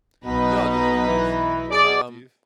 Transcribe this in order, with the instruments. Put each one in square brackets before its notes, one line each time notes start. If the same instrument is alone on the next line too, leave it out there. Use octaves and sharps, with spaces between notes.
[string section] B1 D#4 B4 [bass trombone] B2
[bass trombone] E3
[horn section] G#4 D5